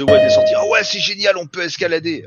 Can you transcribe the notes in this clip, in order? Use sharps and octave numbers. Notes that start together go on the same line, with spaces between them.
D#5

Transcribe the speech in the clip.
Wild est sorti. Ah ouais, c'est génial, on peut escalader.